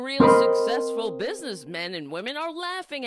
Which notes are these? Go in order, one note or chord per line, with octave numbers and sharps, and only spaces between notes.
C4 A#4 C5 D#5 B5